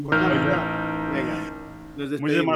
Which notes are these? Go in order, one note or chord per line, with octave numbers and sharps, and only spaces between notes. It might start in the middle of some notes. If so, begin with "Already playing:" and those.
A1 D#4 A#4 F6 G6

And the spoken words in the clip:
Cortamos Oye. ya. Venga. Nos Muchísimas despedimos.